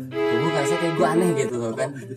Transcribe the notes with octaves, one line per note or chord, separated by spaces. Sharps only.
E4 G#4
A3